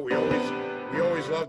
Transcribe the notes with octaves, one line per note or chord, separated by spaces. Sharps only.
E2 C3 F3 B3 D4
C4
B3 D4
G2 D3 F3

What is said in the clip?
We always we always love